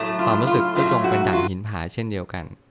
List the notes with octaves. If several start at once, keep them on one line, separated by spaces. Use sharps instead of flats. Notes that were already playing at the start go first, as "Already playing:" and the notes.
Already playing: A2 F#3 A3
F4
F4
A2 F#3 A3 F4
F#4
F#4
F4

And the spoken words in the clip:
ความรู้สึกก็จงเป็นดั่งหินผาเช่นเดียวกัน